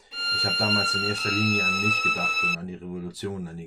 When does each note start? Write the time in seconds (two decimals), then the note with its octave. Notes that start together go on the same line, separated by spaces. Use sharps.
0.15 F6
1.17 E6
2.20 E6